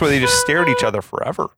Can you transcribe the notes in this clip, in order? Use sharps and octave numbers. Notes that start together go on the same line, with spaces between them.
B4
B4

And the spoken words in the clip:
where they just stare at each other forever.